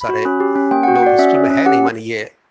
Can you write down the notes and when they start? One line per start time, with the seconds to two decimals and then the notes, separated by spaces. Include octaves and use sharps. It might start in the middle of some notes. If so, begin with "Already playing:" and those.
Already playing: B5
0.09 F#4
0.25 C#4
0.40 G4
0.56 C#4
0.71 A#3 G5
0.83 F#5
0.88 F#4
0.96 F#5
1.03 F#4 D5
1.18 C#4 E5
1.35 C#4
1.50 C#4
1.66 G4 F#5